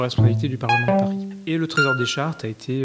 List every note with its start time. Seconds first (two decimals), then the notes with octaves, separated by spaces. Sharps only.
0.18 A2
0.69 G#5
0.88 G3
1.77 F6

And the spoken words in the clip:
la responsabilité du Parlement de Paris. Et le Trésor des Chartes a été